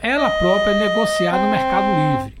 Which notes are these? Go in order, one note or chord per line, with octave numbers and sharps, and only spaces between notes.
D#5
C4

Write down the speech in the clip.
ela própria negociar no mercado livre.